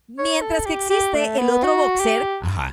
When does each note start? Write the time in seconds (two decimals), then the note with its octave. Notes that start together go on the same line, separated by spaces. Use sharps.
0.18 C#5
0.41 A4
0.66 G4
0.90 G4
1.14 A3
1.39 B3
1.63 F#4
2.00 G4